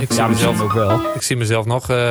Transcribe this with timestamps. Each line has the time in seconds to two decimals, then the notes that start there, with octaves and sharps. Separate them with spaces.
0.10 A#2
0.28 A#2
0.42 F3
0.59 C#6
0.70 D#6
0.90 E4
1.04 D#5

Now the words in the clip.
Ik zie ja, misschien mezelf- ook wel. Ik zie mezelf nog